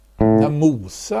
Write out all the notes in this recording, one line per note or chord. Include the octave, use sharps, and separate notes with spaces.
A2